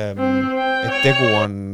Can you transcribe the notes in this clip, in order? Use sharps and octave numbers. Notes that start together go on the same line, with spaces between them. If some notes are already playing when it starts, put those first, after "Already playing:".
C4
G5
C#5